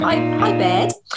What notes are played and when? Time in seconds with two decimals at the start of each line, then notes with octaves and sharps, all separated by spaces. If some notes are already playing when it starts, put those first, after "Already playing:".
Already playing: D#4
0.11 A#2
0.40 A#2